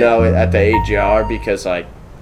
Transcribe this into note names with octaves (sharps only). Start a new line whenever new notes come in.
F2
G#1 A#5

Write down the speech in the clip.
know, at the age you are, because like